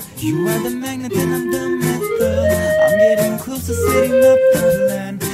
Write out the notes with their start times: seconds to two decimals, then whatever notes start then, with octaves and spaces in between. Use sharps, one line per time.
0.21 D#4
0.31 F4
1.10 G4
1.15 F4
1.99 G#4
2.10 A#4
2.20 C5
2.30 C#5
2.42 D#5
3.68 A#4
3.82 G#4
3.95 C5
4.05 C#5
4.09 C5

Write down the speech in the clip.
you are the magnet, and I'm the metal. I'm getting close to setting up the plan.